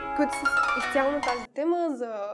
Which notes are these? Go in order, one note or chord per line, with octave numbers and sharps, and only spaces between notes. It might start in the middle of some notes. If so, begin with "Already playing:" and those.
Already playing: C#4 E4 G#4
C#6
F6
E6
D#6
D6
B3 D4 F#4
C6
C#6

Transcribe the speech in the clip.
които са изцяло на тази тема за